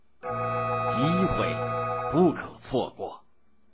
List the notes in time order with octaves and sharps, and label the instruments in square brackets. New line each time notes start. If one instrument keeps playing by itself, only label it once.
[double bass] A#1 [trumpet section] F#4 E5 D#6 [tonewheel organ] B4 F#5 G#5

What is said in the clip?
：“机会不可错过，